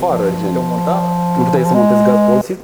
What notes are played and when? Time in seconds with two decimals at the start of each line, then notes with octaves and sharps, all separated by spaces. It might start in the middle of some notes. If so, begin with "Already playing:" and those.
0.10 F3
1.57 E3
1.65 F3
1.74 G#3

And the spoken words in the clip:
afară, gen. puteau monta. Nu puteai să montezi gaz pe Olsit?